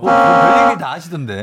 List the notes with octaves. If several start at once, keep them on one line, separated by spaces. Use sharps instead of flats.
A#3 C4 C#4